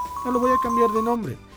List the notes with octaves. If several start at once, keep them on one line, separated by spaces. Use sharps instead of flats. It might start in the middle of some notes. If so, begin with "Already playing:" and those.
Already playing: B5
C#6
C#6
C6
C6
C#6